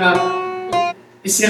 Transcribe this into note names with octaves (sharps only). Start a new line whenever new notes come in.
F#4
F4